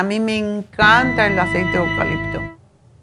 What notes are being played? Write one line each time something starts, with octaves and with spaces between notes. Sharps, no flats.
G#1 E3 A#3 E4 B6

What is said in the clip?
A mí me encanta el aceite de eucalipto.